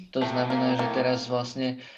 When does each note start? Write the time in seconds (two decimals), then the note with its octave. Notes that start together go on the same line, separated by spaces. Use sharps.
0.22 C3 A3
0.40 B2
0.50 A#2 A#3
0.79 A2 A#3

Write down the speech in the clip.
To znamená, že teraz vlastne